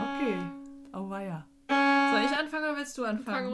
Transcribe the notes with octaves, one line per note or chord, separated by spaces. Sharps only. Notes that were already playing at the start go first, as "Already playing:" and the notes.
Already playing: C#4
C#4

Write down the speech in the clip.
Okay. Auweia. Soll ich anfangen oder willst du Fang anfangen?